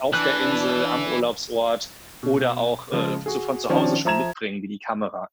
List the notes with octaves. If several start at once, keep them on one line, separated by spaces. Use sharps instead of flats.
E3 D4 F#6
B2
C#3 F3 G#3
F#4 G#4
D#3 F3 C#4 D4
F3 E5 A#5 G#6 E7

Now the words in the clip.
Auf der Insel, am Urlaubsort, oder auch äh, zu, von zu Hause schon mitbringen, wie die Kamera.